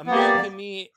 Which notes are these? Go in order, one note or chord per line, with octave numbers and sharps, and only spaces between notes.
A#3 B3 G4 D5